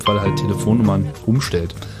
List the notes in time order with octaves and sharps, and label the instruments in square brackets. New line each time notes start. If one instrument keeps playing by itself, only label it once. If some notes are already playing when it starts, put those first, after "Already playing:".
[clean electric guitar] C6
[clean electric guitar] B1 F4 A#4 [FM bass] D3
[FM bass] D3